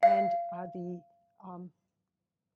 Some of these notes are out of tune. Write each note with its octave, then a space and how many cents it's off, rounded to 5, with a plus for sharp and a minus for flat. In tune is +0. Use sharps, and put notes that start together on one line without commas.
F5 -25